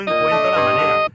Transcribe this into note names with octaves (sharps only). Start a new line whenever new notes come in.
A#2 D#5
A3 D4
G2
D3 G3